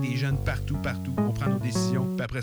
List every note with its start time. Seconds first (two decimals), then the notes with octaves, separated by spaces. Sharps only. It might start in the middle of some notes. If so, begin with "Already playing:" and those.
Already playing: C#3
0.31 G1
0.74 F#2
1.17 A2 G#3
1.46 G3
1.61 A2
1.75 F#3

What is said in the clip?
des jeunes partout, partout, on prend nos décisions, puis après